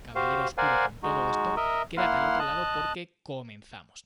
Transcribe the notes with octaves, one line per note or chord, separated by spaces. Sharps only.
F#4 G4 C5 F5
A#4 C5 D5 F5 F#5 G#5
G#3 D#4 F#4
A#4 D#5 E5
A#3 E4 F#5 C6 F6
D#5 A5 F#6